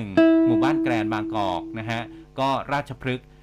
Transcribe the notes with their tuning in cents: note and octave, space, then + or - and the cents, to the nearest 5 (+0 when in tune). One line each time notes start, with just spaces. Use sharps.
E4 -15